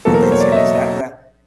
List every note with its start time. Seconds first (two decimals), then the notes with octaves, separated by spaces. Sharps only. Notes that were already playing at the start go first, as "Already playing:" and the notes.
0.05 E2 B2 F#3 A#3 A4
0.14 A#4
0.22 C5
0.32 C#5
0.41 D5
0.52 E5
0.57 D#5
0.75 D#5